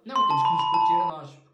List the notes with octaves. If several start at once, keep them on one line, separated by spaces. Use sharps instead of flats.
C6
A5
B5
B5
A5